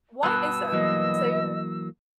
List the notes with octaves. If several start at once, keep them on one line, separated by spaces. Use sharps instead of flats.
G2 B2 B3 E6
E3 F#3 A#3 D#5